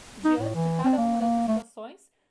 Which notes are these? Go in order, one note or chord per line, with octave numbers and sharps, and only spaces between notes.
D#4
A2
E3
C4
A#3
A#3
A3